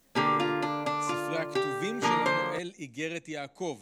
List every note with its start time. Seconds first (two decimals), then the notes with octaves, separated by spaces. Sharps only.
0.15 D3 A#3 G4
0.40 F4
0.62 D4
0.86 D4
1.09 F4
1.55 G4
2.02 D3 F3 A#3 A#4
2.26 C5